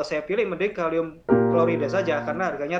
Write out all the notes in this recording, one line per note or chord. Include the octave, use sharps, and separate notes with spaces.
A#2 A#3 G4 A#4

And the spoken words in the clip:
saya pilih mending kalium klorida saja karena harganya